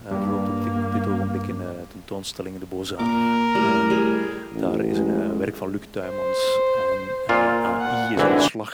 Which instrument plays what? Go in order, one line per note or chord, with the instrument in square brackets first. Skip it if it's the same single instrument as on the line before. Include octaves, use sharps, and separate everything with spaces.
[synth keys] G2 [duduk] A#3
[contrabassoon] A#2 [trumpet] A#4 [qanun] D6
[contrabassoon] A2 [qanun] G3
[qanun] G3 G#4
[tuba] A1
[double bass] G#3
[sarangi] C5
[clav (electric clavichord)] A#2 F4
[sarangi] F#5
[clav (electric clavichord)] G#1 E3 [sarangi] D3